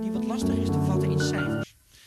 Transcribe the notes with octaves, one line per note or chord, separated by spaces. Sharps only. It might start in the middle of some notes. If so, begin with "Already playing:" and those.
Already playing: A3
B3
F#2
D3
F#3
D4 F#6
F6
A2